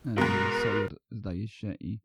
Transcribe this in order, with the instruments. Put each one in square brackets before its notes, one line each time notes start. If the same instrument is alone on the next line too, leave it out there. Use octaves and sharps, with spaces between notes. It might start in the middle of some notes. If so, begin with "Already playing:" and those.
[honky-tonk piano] G#2 B2 [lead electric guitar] A#4